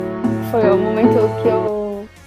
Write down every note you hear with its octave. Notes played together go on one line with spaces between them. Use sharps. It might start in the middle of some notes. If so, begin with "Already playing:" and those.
Already playing: A2 F#3 C#5
A2
F#3
A2 A4
F#3